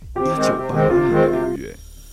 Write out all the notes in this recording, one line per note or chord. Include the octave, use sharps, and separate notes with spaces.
C3 G4
D#3 G#3 C4
C3
D#3 G#3 C4
C3 F4
D#3 G#3 C4
C3